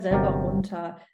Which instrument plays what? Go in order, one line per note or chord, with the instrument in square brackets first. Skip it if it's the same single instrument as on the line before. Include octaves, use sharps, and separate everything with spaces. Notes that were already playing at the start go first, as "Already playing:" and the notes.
[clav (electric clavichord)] G1 C3 F#3 G4 A#4 D5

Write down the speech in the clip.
selber runter.